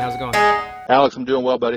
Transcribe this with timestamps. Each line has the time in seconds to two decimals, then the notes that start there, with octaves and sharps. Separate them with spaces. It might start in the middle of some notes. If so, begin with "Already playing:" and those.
Already playing: F#5
0.33 G#3 D#4